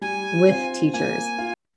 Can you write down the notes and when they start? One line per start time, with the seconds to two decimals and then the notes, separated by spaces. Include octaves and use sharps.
0.01 G3 G#5
0.48 C4 F4
0.93 A#3 G#5
1.38 F4